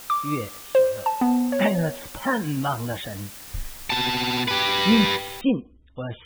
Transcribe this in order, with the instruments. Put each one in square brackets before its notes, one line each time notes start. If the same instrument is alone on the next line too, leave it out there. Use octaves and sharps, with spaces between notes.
[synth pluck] D6
C5
A5
B3
C#5
[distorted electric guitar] B2 A5
G4 B4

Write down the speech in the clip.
越喜乐，但愿赐盼望的神，因信我